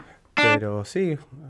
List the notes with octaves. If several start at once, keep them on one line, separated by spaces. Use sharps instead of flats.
D4